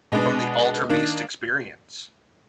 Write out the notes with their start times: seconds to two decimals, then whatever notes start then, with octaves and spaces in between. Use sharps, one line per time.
0.12 B2 G#3 B3 D4 D#5
0.89 D#3 A#3 D4